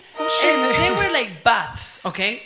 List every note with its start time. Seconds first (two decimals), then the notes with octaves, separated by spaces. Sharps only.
0.17 A#4 D#5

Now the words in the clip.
кувшины. they were like baths, okay?